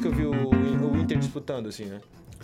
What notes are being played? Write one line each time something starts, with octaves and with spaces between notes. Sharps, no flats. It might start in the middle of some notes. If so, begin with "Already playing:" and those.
Already playing: A#3 C4
C2
B2
F#2 A#3 C4
C#3
F#2
C#3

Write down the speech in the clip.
que eu vi o, o Inter disputando, assim, né?